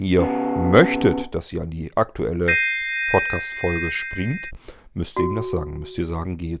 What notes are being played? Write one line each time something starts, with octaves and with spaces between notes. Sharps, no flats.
C#3 B3
G6 A#6 C7 D#7
F#4